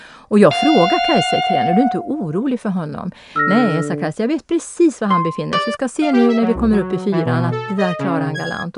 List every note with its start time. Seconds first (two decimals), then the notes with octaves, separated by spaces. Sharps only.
0.51 F5 F#5
3.36 D3 E6 F6 A#6
5.10 C6
5.53 D5
6.01 F5
6.13 G4
6.28 E5
6.41 F#3
6.55 C2
6.72 F#3
7.12 E3
7.25 B2
7.51 A4
7.77 D#5
7.99 C#3
8.34 G#6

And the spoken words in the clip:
Och jag frågar Kajsa i tränaren, är du inte orolig för honom? Nej, sa Kajsa, jag vet precis var han befinner sig. Du ska se nu när vi kommer upp i fyran att det där klarar han galant.